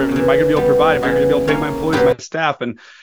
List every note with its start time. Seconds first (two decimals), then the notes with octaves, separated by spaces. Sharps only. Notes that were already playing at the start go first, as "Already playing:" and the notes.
Already playing: A#3 C#4
0.11 C#3 E3
0.56 G3 B3
1.03 C#3 E3
1.48 A#3 C#4
1.93 A#2 F#3 G4 B4